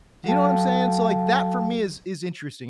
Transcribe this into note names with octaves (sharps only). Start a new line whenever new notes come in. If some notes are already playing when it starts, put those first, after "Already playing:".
F#3 F#4 A4 F5 G5 A5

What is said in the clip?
Do you know what i'm saying? So like that for me is is interesting.